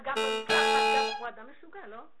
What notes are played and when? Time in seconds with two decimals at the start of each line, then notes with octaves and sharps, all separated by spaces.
0.16 A3
0.50 A3 G#5